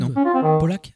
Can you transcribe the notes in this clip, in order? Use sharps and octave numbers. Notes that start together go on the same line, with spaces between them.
C#4
F4
C4
D#3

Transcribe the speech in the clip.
non? Polak?